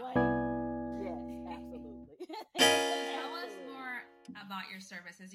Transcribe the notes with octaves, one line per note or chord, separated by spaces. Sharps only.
C2 B3 E4 D5 G#5 G#6
C#4 F4 A#4 D#5 G#5 B5